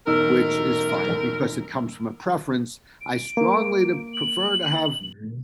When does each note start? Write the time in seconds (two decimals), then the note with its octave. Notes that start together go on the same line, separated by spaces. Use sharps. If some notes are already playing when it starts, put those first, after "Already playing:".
0.07 E1 F#2 A3 D#4 A#4 E6
3.01 D7
3.37 A#3
4.14 F#7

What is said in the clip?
which is fine because it comes from a preference. I strongly to prefer to have mm-hmm.